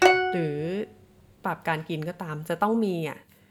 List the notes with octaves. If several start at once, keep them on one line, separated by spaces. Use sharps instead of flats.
F#4 F#5